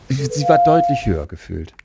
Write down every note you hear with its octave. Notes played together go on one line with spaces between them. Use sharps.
A4
B4
F5